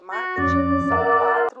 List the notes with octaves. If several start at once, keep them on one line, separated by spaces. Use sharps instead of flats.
F#4
F2 C#4 D5
A#4 E5 F#5
F4